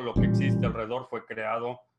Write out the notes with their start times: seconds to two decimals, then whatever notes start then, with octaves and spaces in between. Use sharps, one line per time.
0.16 A1 A#2 G3